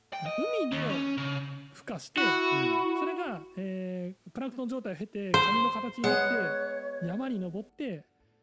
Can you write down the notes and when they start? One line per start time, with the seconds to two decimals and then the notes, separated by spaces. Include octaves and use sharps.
0.13 G5
0.26 D#5
0.72 D#2
0.89 C#4
1.18 C#3
2.18 E4 F#4
5.34 C5
6.04 G#3 B3 C#5 F#5